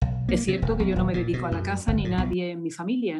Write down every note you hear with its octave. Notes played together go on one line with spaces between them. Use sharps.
B1
A#3
C3
E1
B1
D#1
A#2
B2
F#2
G1
A2
B1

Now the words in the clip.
Es cierto que yo no me dedico a la caza ni nadie en mi familia,